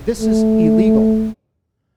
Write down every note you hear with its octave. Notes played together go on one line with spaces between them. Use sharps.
A3